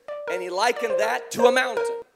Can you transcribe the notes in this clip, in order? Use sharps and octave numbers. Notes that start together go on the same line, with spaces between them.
D5
A#4
D5
C5
A#4
C5
A#4